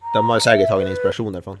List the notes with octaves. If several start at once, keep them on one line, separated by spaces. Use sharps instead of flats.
A#5
E5
B4